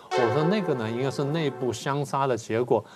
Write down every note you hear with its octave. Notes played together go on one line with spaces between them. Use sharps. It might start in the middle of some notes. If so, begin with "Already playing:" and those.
F#4 A4 C5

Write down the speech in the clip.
我说那个呢，应该是内部相杀的结果。